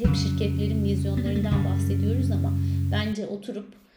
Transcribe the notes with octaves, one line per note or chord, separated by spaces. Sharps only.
F2 C#3 F#3
B3
A#3
A3
G#3
F#2 C#3 G3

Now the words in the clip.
Hep şirketlerin vizyonlarından bahsediyoruz ama bence oturup